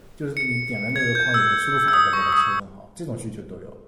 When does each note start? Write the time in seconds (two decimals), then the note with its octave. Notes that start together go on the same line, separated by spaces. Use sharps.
0.37 C#7
0.96 G#6
1.15 G6
1.34 E6
1.88 E6
1.93 D#6
2.13 C#6
2.33 D#6